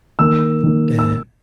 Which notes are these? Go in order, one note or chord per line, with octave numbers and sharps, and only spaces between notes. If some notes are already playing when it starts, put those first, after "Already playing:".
D#3 A#3 E6
D#3 A#3
E6